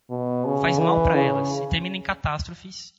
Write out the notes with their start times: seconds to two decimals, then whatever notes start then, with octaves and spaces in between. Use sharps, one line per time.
0.10 B2
0.45 C#3
0.80 E3
1.15 C#3